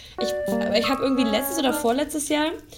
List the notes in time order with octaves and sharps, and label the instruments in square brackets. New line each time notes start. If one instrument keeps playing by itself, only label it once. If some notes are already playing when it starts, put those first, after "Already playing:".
[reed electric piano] F#4 [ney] D5
[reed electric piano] G3 A#3
C#6 D#6 E6
[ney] C#4
[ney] D4 [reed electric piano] D#4 F6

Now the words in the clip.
ich, ich habe irgendwie letztes oder vorletztes Jahr,